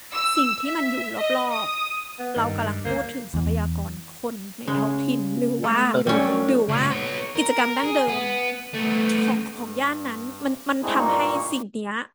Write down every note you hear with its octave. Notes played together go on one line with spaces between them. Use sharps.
E6
E5
D#5
D#6
B3
G2 D#3
D2 A#3 C5
E2
C#3 G#3
A3
F#2 G3 A3 C#4 D4
C#2 A#2
B3 C#5
A#4
G#4
B3
A3 B3
G2
G#3 A3 C4 D4 E4 G#4
G2 A#2 G3 A#3 D#4 C#6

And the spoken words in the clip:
สิ่งที่มันอยู่รอบๆ เรากำลังพูดถึงทรัพยากรคนในท้องถิ่นหรือว่าเออหรือว่ากิจกรรมดั้งเดิมของของย่านนั้น มันมันทำให้สิ่งเนี้ย